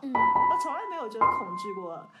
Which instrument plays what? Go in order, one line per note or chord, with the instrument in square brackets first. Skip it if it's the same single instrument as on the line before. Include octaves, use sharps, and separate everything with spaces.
[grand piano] B5
B5
C6